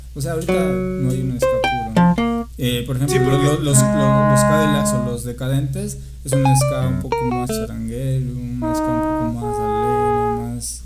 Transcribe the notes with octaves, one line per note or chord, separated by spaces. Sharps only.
F#3
C5
G5
F3
A#3
F#4
G#3
C5
G#5
D5
F#2
A#4
F#4
A3
D#4
G#4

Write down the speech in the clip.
O sea, ahorita no hay un ska puro, ¿no? Eh, por ejemplo, Sí, porque- lo- los, los, los Cadillacs o los decadentes es un ska un poco más charanguero, un ska un poco más alegre, más.